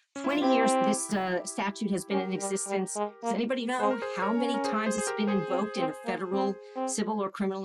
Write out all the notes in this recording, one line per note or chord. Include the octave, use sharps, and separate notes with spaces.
C#4
E4
F4
C4 E4 G4
C#4 G4 A#4
G3
G3
G#3
A#3
G#3 C5
A#4
G#4 C5
A#4 C#5
C#4
A#4
G#4 C5
G#4 C5
G#4
G4 A#4
G#4 C5
C4
C4
A#3
C4
C4